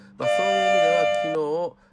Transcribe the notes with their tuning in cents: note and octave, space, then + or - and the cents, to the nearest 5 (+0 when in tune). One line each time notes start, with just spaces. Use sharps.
D5 +25 F5 +0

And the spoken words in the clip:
まあ、そういう意味では昨日